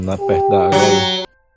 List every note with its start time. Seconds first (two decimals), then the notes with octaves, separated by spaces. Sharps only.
0.20 G4
0.72 F#3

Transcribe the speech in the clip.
na, perto da água aí.